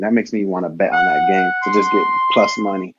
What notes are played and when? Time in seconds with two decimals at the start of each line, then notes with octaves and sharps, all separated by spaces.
0.93 F#5
1.63 C6